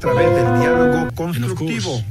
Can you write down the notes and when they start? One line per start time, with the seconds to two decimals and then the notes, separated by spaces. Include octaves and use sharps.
0.06 B4
0.16 F4 C5
0.45 B3
0.60 B4
0.74 B3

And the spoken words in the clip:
través del diálogo constructivo.